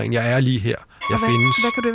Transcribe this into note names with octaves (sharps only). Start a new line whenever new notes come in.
C#6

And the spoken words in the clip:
en, jeg er lige her, jeg hvad, findes. Hvad kan det